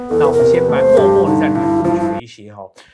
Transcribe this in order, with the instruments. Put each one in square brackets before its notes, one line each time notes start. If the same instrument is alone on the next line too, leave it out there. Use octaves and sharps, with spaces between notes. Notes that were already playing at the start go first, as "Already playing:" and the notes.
Already playing: [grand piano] B3
[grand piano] E2 [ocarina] A4
[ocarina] B4
A#4
[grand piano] C3
[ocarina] B4
[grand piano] A3
[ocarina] C5
[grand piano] G2 [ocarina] G4
[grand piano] D3 [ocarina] D#4
[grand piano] G2 [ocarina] E4
[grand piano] F3 [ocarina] E4
[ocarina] E4